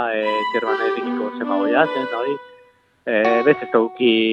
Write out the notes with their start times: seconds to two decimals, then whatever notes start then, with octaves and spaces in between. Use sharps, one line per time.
0.21 B5
0.68 G4
1.02 B3
1.42 D4
1.81 B4
3.25 F#4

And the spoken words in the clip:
e, zerban erikiko zemagoia zen, da hori, e, bez ez duki